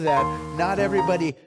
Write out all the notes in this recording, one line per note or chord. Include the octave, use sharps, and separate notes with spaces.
A#5
D#2 C6
D#2
D#2
C#3
F3 A#5